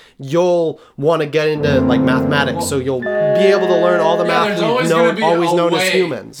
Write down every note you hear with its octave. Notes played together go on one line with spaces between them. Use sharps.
F#2 D3 E3 A3 A#3 C4
G#3 F#4 D#5 A6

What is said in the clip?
you'll want to get into like mathematics Well- so you'll be able to learn all the Yeah, math we've always known always known as humans.